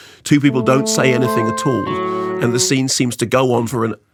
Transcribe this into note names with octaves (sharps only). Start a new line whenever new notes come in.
A3
C5
A2 F#3 C#6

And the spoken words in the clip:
two people don't say anything at all, and the scene seems to go on for an